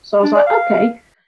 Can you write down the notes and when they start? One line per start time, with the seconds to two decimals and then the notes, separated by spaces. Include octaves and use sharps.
0.23 D4
0.35 D5
0.46 F5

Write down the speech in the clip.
So I was like, okay.